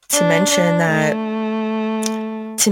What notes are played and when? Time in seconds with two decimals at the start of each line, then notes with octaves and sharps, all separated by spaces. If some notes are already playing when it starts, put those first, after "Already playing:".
0.13 D4
0.51 D4
0.90 A3